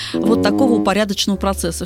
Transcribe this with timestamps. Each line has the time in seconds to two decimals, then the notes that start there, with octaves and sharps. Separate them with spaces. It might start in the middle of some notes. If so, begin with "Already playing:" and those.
0.13 E2
0.24 E2
0.32 F#2
0.50 G#2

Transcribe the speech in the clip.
вот такого упорядоченного процесса.